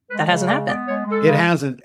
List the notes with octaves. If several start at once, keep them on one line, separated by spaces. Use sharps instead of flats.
G#3 B4
C#3 C#5
G#3 D5
B3 D5
G#3 C#5
G#3
A4
C#3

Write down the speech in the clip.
that hasn't happened. It hasn't.